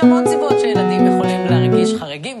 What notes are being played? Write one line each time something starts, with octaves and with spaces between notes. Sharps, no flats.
B3
G#4
G#4
F#3
B3
F#3
B2
A3